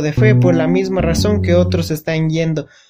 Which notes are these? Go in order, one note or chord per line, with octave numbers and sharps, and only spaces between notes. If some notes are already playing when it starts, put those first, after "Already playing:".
B2
C4
D2
F#2